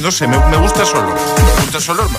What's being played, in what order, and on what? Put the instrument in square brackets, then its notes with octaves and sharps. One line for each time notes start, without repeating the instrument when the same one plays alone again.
[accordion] D3 D#4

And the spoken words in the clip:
No sé, me, me gusta ese olor. Me gusta ese olor.